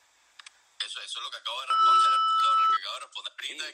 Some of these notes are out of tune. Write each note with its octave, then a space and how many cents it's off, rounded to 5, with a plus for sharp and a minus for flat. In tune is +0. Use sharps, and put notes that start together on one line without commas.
E6 -10